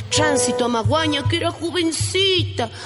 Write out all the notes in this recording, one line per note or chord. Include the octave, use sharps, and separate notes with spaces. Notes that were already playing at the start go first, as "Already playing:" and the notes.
A2 F3 G#3 B3 B4
B4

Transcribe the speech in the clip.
tránsito Amaguaña, que era jovencita,